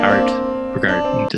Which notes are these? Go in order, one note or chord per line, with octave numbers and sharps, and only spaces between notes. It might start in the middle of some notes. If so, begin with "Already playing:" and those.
Already playing: A#3 D4
C4
D4
C4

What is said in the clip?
art regarding to